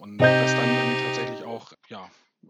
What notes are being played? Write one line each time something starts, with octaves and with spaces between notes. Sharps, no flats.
C3 D#4 G4 D#5 G6